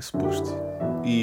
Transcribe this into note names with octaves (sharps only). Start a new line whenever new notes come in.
F#1 F#2 D3 E5
G4
E4
D5
E2 B2 F#3 B3 E5